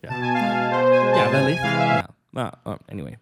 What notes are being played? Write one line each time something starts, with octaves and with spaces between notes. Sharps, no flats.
B2 A5
G#5
F5
G#3
G#5
B2 C5
G#5
G#3
A5
C3 G#5
G#5
E3 G#3 F5
E5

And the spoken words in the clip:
Ja, ja. ja wellicht. Ja, maar oh, anyway.